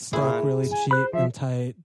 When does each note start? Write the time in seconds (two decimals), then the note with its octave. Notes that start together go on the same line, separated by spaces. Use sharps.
0.13 E4 G#4
0.71 G#5
0.91 C5 B5 F#6
1.13 F3 E5